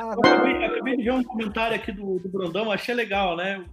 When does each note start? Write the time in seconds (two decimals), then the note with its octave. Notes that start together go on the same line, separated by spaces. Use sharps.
0.24 C#4 D#4 F4 C5 F#5 C6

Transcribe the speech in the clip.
É, eu, acabei, acabei, de ver um comentário aqui do, do Brandão, achei legal, né?